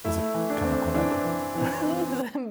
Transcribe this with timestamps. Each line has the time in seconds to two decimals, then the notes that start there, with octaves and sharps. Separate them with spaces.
0.04 A3 E4
0.34 E3
0.50 D4
0.65 C4
0.94 E3 D4
1.24 E3
1.55 E3
1.85 C4